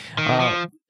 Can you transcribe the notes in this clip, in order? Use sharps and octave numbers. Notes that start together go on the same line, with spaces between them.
D#3
F3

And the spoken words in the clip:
А,